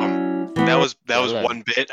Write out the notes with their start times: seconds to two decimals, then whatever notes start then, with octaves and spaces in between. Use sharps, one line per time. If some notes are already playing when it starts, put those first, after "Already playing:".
Already playing: F#3 C#4 E4 D5
0.56 E3 B3 E4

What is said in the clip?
Um, that was that was one bit.